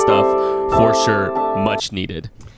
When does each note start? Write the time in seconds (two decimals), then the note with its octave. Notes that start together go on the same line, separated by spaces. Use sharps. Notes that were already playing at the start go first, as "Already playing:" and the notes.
Already playing: A3 G4 A4 D5
0.08 G3 C4 E4 C5 E5
0.72 A3 C4 E4 E5 A5
1.35 A3 D4 E5 A5